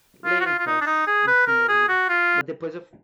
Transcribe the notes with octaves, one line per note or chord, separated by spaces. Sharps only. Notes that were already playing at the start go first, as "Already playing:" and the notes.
F4
F#4
F4
F4
D#4
D4
D#4
G#4
B4
A#4
G#4
F#4
F4